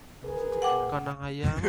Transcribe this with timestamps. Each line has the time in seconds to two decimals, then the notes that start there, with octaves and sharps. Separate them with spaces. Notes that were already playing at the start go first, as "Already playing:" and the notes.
0.24 G#4 A#4 B4
0.62 F#5 G5 D6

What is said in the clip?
non sih itu? Kandang kandang ayam.